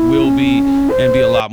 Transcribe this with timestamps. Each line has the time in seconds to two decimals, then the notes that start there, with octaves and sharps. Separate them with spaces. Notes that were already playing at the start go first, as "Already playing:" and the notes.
Already playing: E4
0.23 C#4
0.90 C5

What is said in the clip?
will be and be a lot